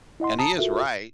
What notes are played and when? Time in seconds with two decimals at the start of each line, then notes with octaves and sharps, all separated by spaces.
0.20 E4 D#5 F#5 C6
0.39 A5 A#5 D#6
0.59 F4 F#4 A4 A#4 E5